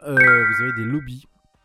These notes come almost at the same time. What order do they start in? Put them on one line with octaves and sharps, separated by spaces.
G6 C#7 B6 F6